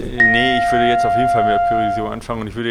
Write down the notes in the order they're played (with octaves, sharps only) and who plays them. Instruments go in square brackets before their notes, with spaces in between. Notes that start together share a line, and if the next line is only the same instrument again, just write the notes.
[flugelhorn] F5 [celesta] A#6